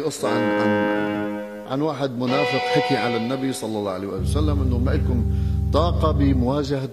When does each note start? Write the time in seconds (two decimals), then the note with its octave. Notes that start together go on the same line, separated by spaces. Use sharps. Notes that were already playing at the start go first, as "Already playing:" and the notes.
0.21 G#2
2.28 B4 C#5 F#5
4.18 D2 G2 C#3 G3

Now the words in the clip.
قصة عن عن عن واحد منافق حكي على النبي صلى الله عليه وسلم إنه ما لكم طاقه بمواجهة